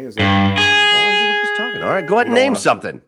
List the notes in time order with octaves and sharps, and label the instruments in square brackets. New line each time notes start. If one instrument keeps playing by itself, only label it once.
[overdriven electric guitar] G2
G#4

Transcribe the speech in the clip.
Is that? Oh, I'm, we're just talking. All right, go ahead and name wanna, something.